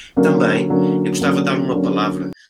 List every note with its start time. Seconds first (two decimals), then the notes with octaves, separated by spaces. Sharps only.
0.17 D3 F#3 A#3 C#4
0.69 D3 F#3 A#3 C#4
1.21 D3 F#3 A#3 C#4
1.73 D3 F#3 A#3 C#4